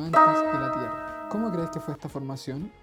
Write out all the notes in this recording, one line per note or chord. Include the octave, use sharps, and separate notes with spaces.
D#4 E5